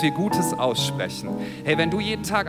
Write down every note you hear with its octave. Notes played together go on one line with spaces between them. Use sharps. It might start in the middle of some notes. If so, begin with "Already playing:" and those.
Already playing: G#5
E3 B3 D4 A5
C#3
G#3 B3 D4
A2 G#5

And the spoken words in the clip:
wir Gutes aussprechen. Hey, wenn du jeden Tag